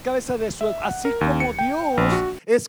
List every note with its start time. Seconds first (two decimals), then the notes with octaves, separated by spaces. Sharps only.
0.61 E5
0.83 F#5
1.05 A#4
1.21 D#2
1.40 C#7
1.59 G5
1.97 A#1
2.12 F#4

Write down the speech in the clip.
cabeza de su, así como Dios es